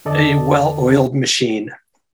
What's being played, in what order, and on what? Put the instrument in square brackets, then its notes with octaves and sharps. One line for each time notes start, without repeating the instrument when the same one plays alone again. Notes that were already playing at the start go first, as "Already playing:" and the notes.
[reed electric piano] E2 D3 A4 D5 D#5 A5